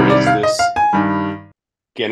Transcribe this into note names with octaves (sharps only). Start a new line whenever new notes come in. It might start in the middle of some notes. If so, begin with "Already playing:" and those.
Already playing: C2 C3 D#3 G3
D5
F5
D#5
F5
G#5
G2 D#3 G3